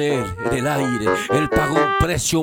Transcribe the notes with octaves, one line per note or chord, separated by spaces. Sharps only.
A#2
B2 A4
A#4
A#2
A4
F2
G#4
F#2 G#4
G2 G4
A2 F#4
D3 G4